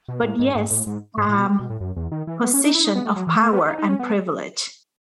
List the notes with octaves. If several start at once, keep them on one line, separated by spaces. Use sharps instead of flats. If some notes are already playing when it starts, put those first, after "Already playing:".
B2
A2
G#2
G#2
A2
G#2
G#2
A2
B2
B2
A2
F#2
E2
D#3
E3
B3
C#4
D#4
E4
D#4
B3
A3
F#3
E3
A3
B3
D#4
D#4
C#4
B3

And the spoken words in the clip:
but yes, um, position of power and privilege.